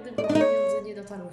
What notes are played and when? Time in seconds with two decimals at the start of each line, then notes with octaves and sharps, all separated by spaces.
0.18 D5
0.24 D#5
0.29 D4
0.35 D#4
0.41 C#5